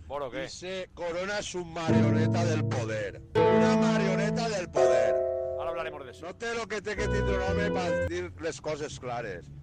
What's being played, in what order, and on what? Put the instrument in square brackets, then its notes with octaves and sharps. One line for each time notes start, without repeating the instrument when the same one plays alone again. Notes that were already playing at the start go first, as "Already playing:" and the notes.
[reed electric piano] F2 A2 C#3 E4 A#4
[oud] E3 A3
[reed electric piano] F#4 C5 D#5 E5
[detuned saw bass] B1 [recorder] B4
[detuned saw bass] F2
[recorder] C5